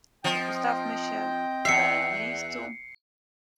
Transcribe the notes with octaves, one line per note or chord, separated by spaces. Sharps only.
F3 C4 D#5 G5
E2 E5 C7 C#7